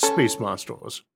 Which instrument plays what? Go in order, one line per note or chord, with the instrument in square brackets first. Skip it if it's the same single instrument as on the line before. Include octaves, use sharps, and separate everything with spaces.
[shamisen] C#4 A4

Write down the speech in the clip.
Space Monsters.